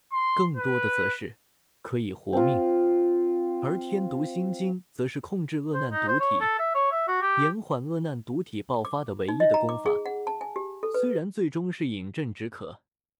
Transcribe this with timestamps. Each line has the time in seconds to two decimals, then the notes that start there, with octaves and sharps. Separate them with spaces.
0.12 C6
0.56 B4
2.33 C4 F4
5.74 C5
5.91 D#4
6.08 C5
6.20 C#5
6.41 A4
6.59 E5
6.75 C#5
6.92 E5
7.08 F#4
7.22 G4
8.85 D6
9.28 D#4
9.40 D#5
9.54 A#5
9.69 D6
9.86 G#4
10.06 F#5
10.27 A5
10.41 G#5
10.56 G4
10.83 A4
10.94 B4